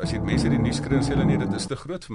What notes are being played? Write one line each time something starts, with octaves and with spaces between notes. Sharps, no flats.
D1 E3
D1 C#2 D3 A#3
A#1 D3 C#4
G#2 B2 D#3 F3
G2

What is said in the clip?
As jy mense die nuus kry en sê hulle nee dit is te groot vir